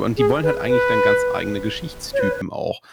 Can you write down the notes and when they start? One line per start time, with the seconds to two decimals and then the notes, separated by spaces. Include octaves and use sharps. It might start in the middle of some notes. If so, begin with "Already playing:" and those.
0.18 G#4
0.43 B4
0.68 B4
2.14 C#5
2.20 B4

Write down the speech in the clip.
Und die wollen halt eigentlich dann ganz eigene Geschichtstypen auch.